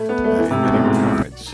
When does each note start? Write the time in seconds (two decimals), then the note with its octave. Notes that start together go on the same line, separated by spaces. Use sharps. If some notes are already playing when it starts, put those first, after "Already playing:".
Already playing: A3
0.09 B3
0.24 A3
0.39 E3
0.51 C3
0.63 B2
0.74 A2
0.85 G#2